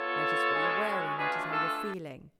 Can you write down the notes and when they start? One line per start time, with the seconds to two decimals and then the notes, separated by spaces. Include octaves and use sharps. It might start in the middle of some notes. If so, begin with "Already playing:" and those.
Already playing: B3 F4 A4 C#5
0.53 G#3 C#4 F#4
1.18 A3 D4 F4 G#4 B4
1.51 A4